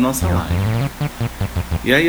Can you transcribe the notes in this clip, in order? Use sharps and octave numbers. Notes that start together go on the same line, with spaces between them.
F2
F2
G2
A2
A#2
C#3
D3
A#2
G2
F2
E2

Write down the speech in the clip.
nossa live. E aí,